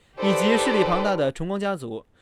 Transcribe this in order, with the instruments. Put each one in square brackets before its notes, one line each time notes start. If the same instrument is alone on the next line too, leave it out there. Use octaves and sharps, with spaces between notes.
[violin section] D#4 G4 A4 B4 C5 D5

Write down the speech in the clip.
以及势力庞大的重光家族。